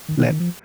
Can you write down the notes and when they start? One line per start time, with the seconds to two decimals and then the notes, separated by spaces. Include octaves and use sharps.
0.08 D#3
0.19 D#3
0.29 D#3
0.40 F3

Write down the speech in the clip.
land.